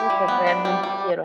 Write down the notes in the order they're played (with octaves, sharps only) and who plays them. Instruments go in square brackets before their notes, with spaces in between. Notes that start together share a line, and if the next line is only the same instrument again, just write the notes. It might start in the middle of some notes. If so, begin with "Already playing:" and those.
Already playing: [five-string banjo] E4 G4
G3
B3
D4
G3
G3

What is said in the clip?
lo que realmente quiero